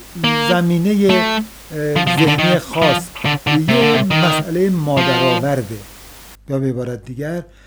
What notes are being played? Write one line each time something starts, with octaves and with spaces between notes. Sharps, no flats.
A#3
A3
F3
F3
D3
D3
D#3
F3
D3
D3
C3
D3
C3
D#3
F3